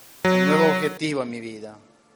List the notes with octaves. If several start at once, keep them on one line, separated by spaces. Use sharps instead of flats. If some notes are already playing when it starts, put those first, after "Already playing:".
F#3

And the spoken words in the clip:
un nuevo objetivo en mi vida.